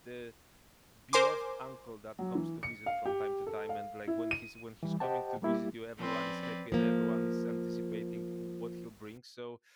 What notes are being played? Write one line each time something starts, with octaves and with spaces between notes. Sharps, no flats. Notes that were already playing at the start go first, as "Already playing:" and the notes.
A#4 C5 G#5 C6 D6
F#3
E3
C#7
F5
G4
A4
F5
E4
D#7
E3 G3
G4 C5 D#5 F#5 G5 A5
G3 A#3 E4 G4
F2 C4 C#4 B4 D5 C6
F3 A#3